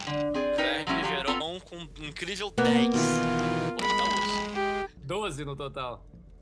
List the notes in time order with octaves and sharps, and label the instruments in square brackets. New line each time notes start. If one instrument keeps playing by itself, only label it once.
[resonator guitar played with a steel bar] D3
C4 G#4 D5
D#4 A#4 B4 G5
F#3 G#3 A#3 C#4 E4 G4
F3 F#3 G4
B3 C4 F4 A4 A#5
[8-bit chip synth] B2 [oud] A#3 B3
[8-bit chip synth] B2 D#3 E3 [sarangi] F4
[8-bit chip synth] G#3 [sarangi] B5
[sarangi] G4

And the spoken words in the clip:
Verne Veron com um incrível 10. Ah, Hoje tá osso. 12 no total.